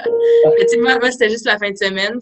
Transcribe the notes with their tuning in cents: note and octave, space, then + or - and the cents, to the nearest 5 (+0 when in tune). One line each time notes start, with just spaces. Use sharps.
A#4 +0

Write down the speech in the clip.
Mais moi, moi, c'était juste la fin de semaine.